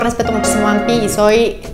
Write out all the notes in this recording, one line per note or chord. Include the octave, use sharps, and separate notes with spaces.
B2 F5
D#5
G#3 C#5 F5
G#3
D#3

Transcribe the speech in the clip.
respeto muchísimo a AMPI y soy,